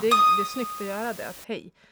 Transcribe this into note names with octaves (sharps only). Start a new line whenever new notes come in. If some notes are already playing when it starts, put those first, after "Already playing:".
D#6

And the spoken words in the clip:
det, det är snyggt att göra det. Att hej,